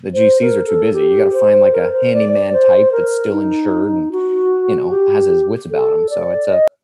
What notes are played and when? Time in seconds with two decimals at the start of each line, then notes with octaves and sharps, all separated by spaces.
0.14 C5
0.41 A#4
0.66 A4
0.93 G4
1.33 C5
1.72 A#4
1.92 C5
2.13 D5
2.32 D5
2.52 C5
2.92 A#4
3.32 D#4
4.12 F#4
4.90 G4
5.71 A4
6.10 D5
6.49 D#5